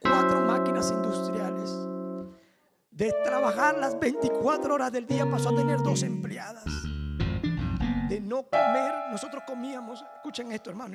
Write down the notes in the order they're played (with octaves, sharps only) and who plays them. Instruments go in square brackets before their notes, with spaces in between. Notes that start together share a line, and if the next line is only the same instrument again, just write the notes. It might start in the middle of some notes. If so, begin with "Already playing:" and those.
[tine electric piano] F#3 C#4 E4 C5 E5
[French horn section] A3 D5
D3 E4 C#5
G#3 C#4 E4 G#4 A#4
C4 C#4 D#4 F4 G4 B4
[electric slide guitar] C#3 B3 [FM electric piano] C#4 [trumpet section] A#4
[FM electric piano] A#3
D3 F#3 G#3
[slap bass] D2
D2
G#1 F2 A2 F3
E3 D4
B1 F2 G#2
F#1 A#3 B3
[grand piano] D5 E5 F5 G5 G#5